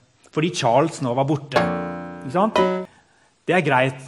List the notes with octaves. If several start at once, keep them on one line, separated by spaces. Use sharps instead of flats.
F2 D3 A#3 C#5
F#3 D#5 B5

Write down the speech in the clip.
Fordi Charles nå var borte. Det er greit.